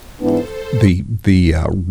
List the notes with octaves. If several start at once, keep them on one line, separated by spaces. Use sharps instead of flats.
G#2 E3 B3 D4 A4 C5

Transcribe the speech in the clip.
the the uh,